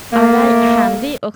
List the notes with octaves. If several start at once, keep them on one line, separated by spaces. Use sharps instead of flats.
A3 A#3